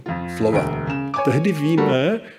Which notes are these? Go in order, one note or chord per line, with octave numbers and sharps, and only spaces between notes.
F2 F4
E1 D2 D7
C#3 E7
C#5 G#5 D6
G3 A3 A#3 F#4 A4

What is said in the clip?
slova. A tehdy víme,